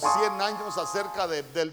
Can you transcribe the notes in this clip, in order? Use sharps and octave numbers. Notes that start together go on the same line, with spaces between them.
F5 G#5 A5 C6 C#6 D#6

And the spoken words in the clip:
100 años acerca del